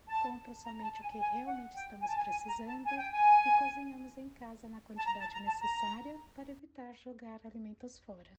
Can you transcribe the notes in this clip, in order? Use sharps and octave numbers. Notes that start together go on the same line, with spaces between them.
A5
A#5
A#5
A5
A5
G#5
G#5
F#5
G5
G#5
A5
G#5
G#5
A#5
A5
G#5
G5
G#5
A5
A#5
A5
A#5
A5
A#5